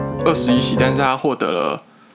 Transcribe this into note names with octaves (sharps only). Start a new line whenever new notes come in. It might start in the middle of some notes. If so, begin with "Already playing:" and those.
Already playing: C#2 C5 D5
C#2
B4 C#5
B2
C5 D5
C#2
C#2 A#4 C5